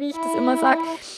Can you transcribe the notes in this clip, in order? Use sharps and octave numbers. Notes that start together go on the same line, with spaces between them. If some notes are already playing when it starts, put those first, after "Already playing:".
E4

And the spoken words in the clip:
wie ich das immer sage.